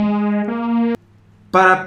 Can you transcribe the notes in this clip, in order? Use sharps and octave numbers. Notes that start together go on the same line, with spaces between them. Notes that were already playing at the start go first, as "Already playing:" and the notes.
Already playing: G#3
A#3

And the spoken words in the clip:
para